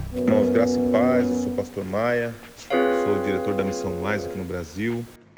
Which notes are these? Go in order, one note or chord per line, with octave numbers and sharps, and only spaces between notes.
F#2 B3
C4 F4 G#4 B4 C#5 F5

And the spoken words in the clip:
Irmãos, graça e paz, eu sou o pastor Maia, sou diretor da Missão Mais aqui no Brasil,